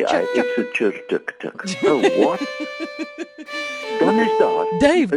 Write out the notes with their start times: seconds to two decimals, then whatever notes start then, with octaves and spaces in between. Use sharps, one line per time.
0.18 B4
1.65 C#5
2.01 C5
2.38 D5
3.48 D5
3.85 A4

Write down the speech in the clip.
I, "It's a tik." Oh, what? Dan is daar. Dave,